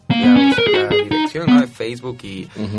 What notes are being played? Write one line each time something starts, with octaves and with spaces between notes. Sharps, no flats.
A#3
B3
C#4
B4
A#4
G#4
F#4
G#4
D#4
B3